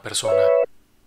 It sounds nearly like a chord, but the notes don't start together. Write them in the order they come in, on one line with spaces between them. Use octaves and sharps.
C#5 E5 B4